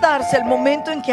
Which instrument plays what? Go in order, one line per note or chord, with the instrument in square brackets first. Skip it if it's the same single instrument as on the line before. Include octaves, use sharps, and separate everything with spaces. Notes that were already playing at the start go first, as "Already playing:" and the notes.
Already playing: [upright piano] A5
F5
F#5
D#5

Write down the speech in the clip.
darse el momento en que